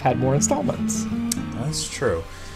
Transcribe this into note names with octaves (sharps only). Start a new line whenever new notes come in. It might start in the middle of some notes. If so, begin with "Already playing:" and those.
Already playing: D3
F2 D#4
G3
F3 A3
D#3 G3
A#3
A3
D#2
A3
D#2 A#3
D#3 C4